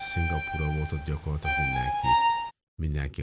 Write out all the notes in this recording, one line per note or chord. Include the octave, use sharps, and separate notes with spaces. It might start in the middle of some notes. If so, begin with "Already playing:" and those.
Already playing: G5
G5
G#5
A#5